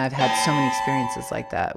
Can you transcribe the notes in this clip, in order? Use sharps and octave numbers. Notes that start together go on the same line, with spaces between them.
C#5 G5 A5 B5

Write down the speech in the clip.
I've had so many experiences like that